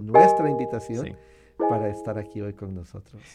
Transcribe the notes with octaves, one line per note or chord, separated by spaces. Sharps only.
G4 A#4 D#5 G#5
E4 G#4 C5 D#5 G#5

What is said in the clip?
nuestra invitación. para estar aquí hoy con nosotros.